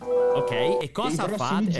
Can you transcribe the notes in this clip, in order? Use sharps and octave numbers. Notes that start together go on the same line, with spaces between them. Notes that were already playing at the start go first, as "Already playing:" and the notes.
B2 G5
E5
G3 F#5
G3 G5
G5
B2 A5
G5